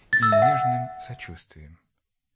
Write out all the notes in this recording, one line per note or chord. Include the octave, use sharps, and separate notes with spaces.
A6
E6
E5
F#5